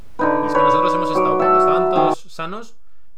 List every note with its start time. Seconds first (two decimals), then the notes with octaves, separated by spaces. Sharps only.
0.19 D3 D#4 B4
0.55 B4 C#5
1.15 F#3 D6
1.39 E5 F#5 A5
1.96 D#3 G#4